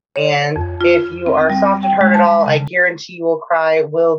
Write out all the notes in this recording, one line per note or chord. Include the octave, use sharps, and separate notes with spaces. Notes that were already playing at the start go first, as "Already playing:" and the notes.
C#5
F2
F4
C4
G3
G5
G#3
A5
C#3